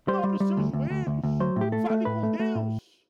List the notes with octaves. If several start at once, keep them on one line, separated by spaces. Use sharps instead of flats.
G3 C5
G3
G3
D2
D2
D2
D2
D2
F#3 C5
A2 G4
A3 A4
A3
A2 B4
A3
A3
A2